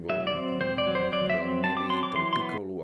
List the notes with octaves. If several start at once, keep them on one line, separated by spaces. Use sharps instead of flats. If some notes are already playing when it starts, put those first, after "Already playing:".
F#3 E5
D5
C4
C4 C5
D5
F#3
C5
F#3 D5
E5
C4
C4 A5
D6
F#3 C6
D6
E3 C6
C6
B3